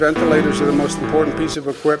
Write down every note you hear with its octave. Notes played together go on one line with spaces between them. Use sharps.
A2 B3
F3
G3
E3
A2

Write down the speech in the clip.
Ventilators the piece of